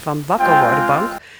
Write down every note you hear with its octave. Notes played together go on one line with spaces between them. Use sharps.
G#3 C4 F4 G5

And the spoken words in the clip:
van wakker worden bank,